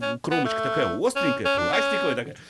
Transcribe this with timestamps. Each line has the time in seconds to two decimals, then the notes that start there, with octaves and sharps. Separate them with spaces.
0.02 C#4
0.31 B3
0.45 A3
1.16 C#4
1.45 C#4
1.58 D4
1.73 C#4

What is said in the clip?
кромочка такая остренькая, пластиковая такая.